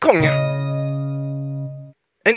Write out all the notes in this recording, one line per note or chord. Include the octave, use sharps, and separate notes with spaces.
C#3 D#5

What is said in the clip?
konge. En